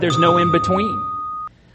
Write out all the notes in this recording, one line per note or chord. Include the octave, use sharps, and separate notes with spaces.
A#2
C3 D#6
G#2
G2
F2
G2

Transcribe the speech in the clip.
There's no in between.